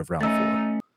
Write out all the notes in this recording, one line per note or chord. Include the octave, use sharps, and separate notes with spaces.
A3 C#4 D#4 E6 A6